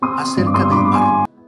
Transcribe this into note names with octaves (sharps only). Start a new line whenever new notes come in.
C4 C6 D#6
G2
D6
C6 D#6
D4 B5 D6
D6
G#5 C6